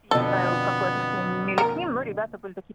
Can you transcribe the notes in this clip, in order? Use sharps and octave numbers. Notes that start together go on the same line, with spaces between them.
F2 B2 D3 B3 A4
A#3 A#4